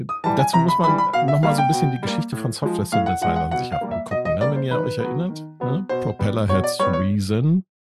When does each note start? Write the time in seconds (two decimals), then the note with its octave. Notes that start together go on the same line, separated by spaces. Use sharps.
0.09 D#6
0.24 E3 G3 A5
0.39 G#5
0.53 C3 A#5
0.68 B5
0.84 E3 G3 B5
0.98 B5
1.13 B2 F5
1.28 E5
1.43 G3 A#3 F5
1.58 G5
1.73 B2
2.03 G3 A#3
2.33 A2
2.62 F3 G#3
2.92 A2 F5
3.06 F#5
3.21 F3 G#3 F#5
3.36 F#5
3.51 B2 F#5
3.72 F5
3.81 G3 A#3
3.91 E5
4.11 B2 D#5
4.25 D#5
4.41 G3 A#3 D5
4.56 C5
4.71 D#3 B4
5.00 F#3 B3
5.30 D#3
5.60 F#3 B3
5.89 B2 C5
6.19 G3 B3
6.49 B2 C#5
6.64 D5
6.79 G3 C#5
6.82 B3
6.93 C#5